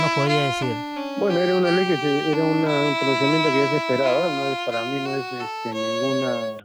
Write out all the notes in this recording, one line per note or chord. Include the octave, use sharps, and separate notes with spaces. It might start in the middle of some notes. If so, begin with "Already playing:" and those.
Already playing: E4
F4
D4
C#4
G4
G4
D4
E4
F4
F4
F#4
A4
C#5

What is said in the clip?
nos podría decir? Bueno, era una ley que era un pronunciamiento que ya se esperaba, no es para mí no es este, ninguna